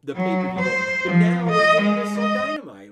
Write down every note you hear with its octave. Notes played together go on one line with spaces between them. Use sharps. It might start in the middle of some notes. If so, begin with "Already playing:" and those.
F#3
C5
F3
D#5
G#3
D#5